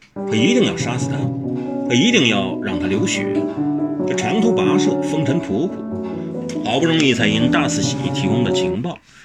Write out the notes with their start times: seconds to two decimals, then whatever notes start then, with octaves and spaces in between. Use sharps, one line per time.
0.16 G3
0.37 G3
0.59 E3
0.80 C#3
1.01 C#3
1.22 C#3
1.44 B2
1.66 C#4
1.86 C#4
2.08 B2
2.29 B2
2.50 E4
2.72 D4
2.93 A2
3.14 G3
3.35 E4
3.56 D3
3.78 E4
3.99 F#3
4.21 F#4
4.42 F#3
4.63 D3
4.85 C#4
5.06 C#4
5.28 E4
5.49 A3
5.70 A3
5.91 F#2
6.13 E3
6.34 B3
6.55 E4
6.77 B2
6.98 A3
7.19 E2
7.40 D4
7.62 D4
7.83 C#3
8.04 C#3
8.25 F#3
8.47 F#3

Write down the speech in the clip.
他一定要杀死他，他一定要让他流血。这长途跋涉，风尘仆仆，好不容易才因大四喜提供的情报